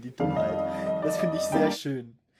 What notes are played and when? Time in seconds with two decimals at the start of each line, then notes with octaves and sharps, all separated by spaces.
0.20 F2 D#3 G3 F5
0.36 D#5
0.86 D#5
1.02 D5
1.19 D#5
1.52 G3 A#3 D4 G5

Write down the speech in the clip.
die Dummheit. Das finde ich sehr schön.